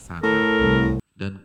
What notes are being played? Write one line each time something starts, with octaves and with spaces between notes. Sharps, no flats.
A2 A4 A#4
C2